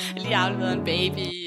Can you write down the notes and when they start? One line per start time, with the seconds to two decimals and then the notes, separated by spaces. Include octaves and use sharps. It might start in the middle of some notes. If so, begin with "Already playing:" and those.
Already playing: F#3
0.23 B2 G#3 B3 E4
0.69 F#2 D3 G#3